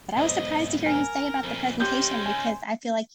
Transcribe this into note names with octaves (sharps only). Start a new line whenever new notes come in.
B1 G#2 D#5
A#4 G#5
F2 A#2
C#4 D#4 G4 C5 G6
G#5